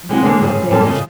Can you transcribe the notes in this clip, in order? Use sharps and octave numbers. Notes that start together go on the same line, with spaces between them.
C3 G#3 E4 F#5
D3 G#3 A#3 D4
G2 C#3 G#4
F#2
F#2 A#2 E3 G3 A4 A5
C#3 D#5 E5